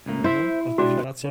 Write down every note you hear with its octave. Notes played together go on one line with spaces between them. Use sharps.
C#2 A2 A#3
E4 C5 E5
G#3 D4 F#4 G4